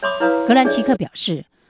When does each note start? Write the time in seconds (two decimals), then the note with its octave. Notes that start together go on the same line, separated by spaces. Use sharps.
0.03 C#5 E5 B5 C6 D6 D#6
0.20 E4 B4 C#5 F5 A#5 D#6
0.65 D4 G#4 C#5 D5 E5